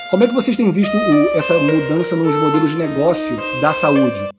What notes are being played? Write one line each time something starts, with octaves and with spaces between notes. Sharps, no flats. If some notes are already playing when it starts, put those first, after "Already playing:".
Already playing: F5
D#5
D5
C5
A#4
A#4
A4
F4
D#4
D#4
C5
C5
D5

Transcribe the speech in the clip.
Como é que vocês têm visto o, essa mudança nos modelos de negócio da saúde?